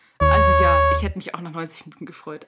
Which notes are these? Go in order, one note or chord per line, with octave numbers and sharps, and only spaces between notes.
D#2 C#5